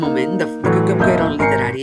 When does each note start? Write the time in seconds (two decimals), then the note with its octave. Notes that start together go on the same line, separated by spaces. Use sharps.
0.02 A#3 D#4
0.64 A2 E3 F#3 A3
1.00 F#1 B1 A#3 D#5 E5 G6
1.39 G#1 A#4 G#5 A#5 C7 C#7